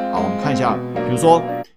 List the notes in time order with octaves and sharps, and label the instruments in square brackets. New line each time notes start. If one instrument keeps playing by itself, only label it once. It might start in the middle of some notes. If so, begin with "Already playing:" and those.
Already playing: [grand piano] G#3 C4 F4
G#3
C4 F4
B2
F#3 A#3 D4 F4
B2
D4 F4